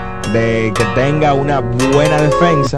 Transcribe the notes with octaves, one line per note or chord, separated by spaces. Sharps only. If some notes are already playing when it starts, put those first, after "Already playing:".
Already playing: A#2 F#3
C#5
A#2 F#3
C3 F3 G#3 C5
C5
C5
C5
C#5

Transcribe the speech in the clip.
de que tenga una buena defensa.